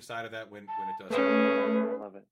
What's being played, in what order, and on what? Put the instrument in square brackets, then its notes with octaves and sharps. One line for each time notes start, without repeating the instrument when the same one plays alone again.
[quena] A5
[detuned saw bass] A3 [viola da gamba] C#4 G#4 [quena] B4